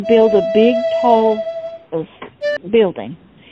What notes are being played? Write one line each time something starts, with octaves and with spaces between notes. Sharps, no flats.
E5
D5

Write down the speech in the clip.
build a big, tall uh, building,